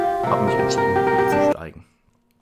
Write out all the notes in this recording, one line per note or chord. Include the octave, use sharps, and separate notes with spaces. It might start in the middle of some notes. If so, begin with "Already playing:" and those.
Already playing: F4 G4
C3 A#3
A#4
G4
A#4
G4
A#4
G4
D4